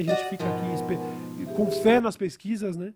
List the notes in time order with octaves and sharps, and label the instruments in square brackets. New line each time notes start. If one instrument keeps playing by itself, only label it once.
[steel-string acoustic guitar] F#4 D5 D#5
[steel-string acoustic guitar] G#2 B2 F3 [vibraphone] A#4 F#5 G#5
[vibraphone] G4 G#4 E5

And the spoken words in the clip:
A gente fica aqui com fé nas pesquisas, né?